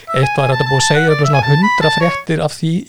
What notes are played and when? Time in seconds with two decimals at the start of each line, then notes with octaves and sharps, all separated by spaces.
0.08 E5
0.23 G#5
0.37 G#5
0.52 A5
0.66 A5
0.80 A5
0.94 F#5
1.09 D5
1.24 E5
1.34 G#5
1.43 A5
1.62 B5
1.81 A5
2.01 C#5